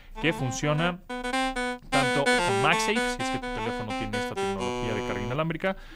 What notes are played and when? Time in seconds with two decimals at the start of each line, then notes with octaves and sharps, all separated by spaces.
0.16 A3
0.23 B3
0.30 A3
0.39 C4
0.62 B3
0.78 B3
1.09 B3
1.24 B3
1.33 C4
1.56 B3
1.93 C4
2.03 B3
2.26 B3
2.39 F3
2.49 G3
2.73 A3
2.96 B3
3.20 C4
3.42 B3
3.59 A3
3.66 B3
3.90 C4
4.13 B3
4.36 G3
4.59 B2